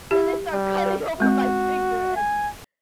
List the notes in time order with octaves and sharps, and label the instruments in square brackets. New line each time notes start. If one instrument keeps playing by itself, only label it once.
[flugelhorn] E4 [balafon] G4
[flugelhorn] G3
[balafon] G#3 C4 [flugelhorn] F#4
[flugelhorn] G#5